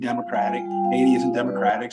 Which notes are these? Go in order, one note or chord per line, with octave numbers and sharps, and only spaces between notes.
F4 F5
G3
G#5
F4 G#5
G5
G3
G5
B3 F5
G5
F4 G#5
D#4 F5
D5
G3
B4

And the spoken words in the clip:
democratic. Haiti isn't democratic,